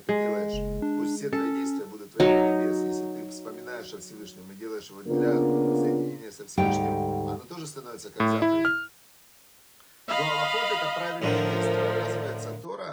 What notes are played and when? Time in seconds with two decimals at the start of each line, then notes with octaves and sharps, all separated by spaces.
0.09 G#3
0.53 F#1
0.82 D4
1.33 C#4 A4
2.20 F#3 D#4
5.08 C#3 A#3 B3 D4 F4
6.57 D2 G#2 G3 D#4 G4 G5
8.20 A2
8.42 E4
8.65 F6
10.10 D#5 F5 B5
11.22 A2 D3 F3 A#4